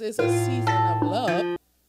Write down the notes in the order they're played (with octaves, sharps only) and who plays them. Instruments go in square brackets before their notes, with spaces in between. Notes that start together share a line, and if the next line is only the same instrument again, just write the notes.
[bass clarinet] A2 [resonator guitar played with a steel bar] F4 [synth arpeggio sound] A#4
[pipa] A4 [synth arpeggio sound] E6 A6 A#6
[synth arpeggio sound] D4
[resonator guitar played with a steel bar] F3 [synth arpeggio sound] G6